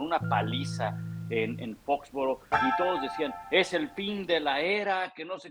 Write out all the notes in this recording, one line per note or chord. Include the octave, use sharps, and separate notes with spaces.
A2 E3 F6
F5 G5 A5 E6 G6 G#6